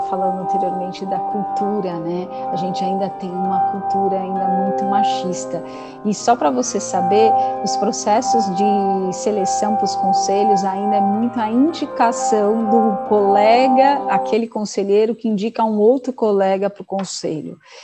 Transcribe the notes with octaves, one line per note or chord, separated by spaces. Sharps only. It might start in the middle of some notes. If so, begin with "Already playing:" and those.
Already playing: D3 F4 G4 A#4
G3
G3 D#4
G3
D3
D3 D#4
D3
G3
G3
D3
G3 F4
G#3 D#4
F3
G#3
G#3
C3
C3
A#4
D3 G#4
G3
D3
D3 A#4
D3 D5
D#5
G3 F5
A#2 G5
G3
G3
A#2
A#2
G3
C3 G#5
F3
C3
C3 G5
C3
G#3
G#3
G#3
D3
D3
D3
G#3
A#2 D#5
A#2
A#2
D#5
F3 F5
A#2
G5
A#2
C3 G5
G#3
G#3 G#5
G#3 G5
G#3
G#3
A#2
F5
G3 G5
A#2 G#5
A#2 G5
A#2
G3
F3
F3
A#2
G5
G#3 G#5
F3
G5
A#2
G3
G3
G3
G3 G#5
G5
G3 G#5
G3
G#3 G5
A#2
A#2
D#5
G#3 F5
A#2
G#3 D#5
G#3 D5
F3 C5
A#4
G#3
F3 C4
F3
F3
A#2 C4
A#2
G#3
A#2 D4
G#3 C4
D4
G#3 D#4
G3 D4
C3
G3
G3 C4
C3